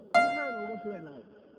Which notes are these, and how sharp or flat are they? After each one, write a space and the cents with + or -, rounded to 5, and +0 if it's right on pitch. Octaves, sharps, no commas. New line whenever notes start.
F5 -10